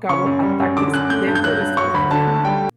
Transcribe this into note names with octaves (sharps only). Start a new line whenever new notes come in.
C#3 C#6
F#2
G3
F#2
D3 D6
F#2 F#6
A3 G6
G2
G6
F#3 F#6
G2
F#3 C#6
D2 B5
D3 A5
A3
G3 G5